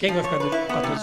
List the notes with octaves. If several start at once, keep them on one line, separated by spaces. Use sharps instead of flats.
F3
C#5
B4
E4
B3
C3